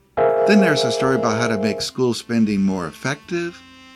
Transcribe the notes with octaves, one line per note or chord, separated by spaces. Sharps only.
G#4 A#4 C5 E5 F5 G#5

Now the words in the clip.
Then there's a story about how to make school spending more effective